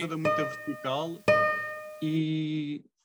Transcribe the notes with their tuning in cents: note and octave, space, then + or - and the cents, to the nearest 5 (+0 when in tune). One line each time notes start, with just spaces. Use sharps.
D#5 -30
D#5 -30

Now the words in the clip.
toda muito vertical e,